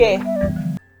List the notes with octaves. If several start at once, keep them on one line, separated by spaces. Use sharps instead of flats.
G3 B3
G3 B3 E5
D5
E3 G3
D3 F3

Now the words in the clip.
¿Qué?